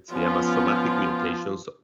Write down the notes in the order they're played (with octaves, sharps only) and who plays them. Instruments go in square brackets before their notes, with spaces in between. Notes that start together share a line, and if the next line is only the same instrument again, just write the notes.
[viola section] F3 F4 [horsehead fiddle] B3 C#4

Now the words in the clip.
se llama Somatic Mutations